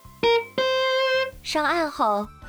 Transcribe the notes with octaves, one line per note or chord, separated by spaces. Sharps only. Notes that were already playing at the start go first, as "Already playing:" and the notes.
A#4
C5